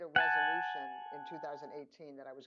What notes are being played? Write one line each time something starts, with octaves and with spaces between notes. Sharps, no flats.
F#5 G#5 A5